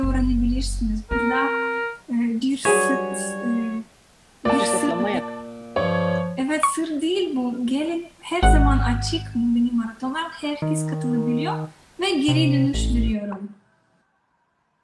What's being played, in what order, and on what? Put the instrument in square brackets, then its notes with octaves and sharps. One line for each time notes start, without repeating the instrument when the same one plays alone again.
[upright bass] F#1
[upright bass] C4 [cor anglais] A#4
[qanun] F#3 B4 [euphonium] G3 [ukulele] D4 G#4 G#5 [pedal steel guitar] C#5
[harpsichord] A#2 [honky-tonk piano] D5 A5
[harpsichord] G2 [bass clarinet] F3 [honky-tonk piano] C#5
[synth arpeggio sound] C#6
[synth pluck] G#1 F#5
[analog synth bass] D#3
C3
A1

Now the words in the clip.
öğrenebilirsiniz. Burada e, bir sı- e, bir sır Kısıtlama yok. Evet sır değil bu. Gelin her zaman açık mini maratonlar. Herkes katılabiliyor ve geri dönüş veriyorum.